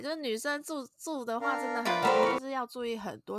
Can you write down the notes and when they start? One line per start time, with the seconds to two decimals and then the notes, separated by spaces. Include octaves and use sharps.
1.41 D4 A#4 F5
1.85 F4 B4 D5 E5
2.03 G3 A3 A#4 C5 F#5 A#5 B5 F6
2.23 E2 C#6 C#7